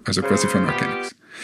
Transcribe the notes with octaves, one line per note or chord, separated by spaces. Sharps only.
C#3 C5
G3 B3 F4 G4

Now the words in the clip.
also quasi von Organics.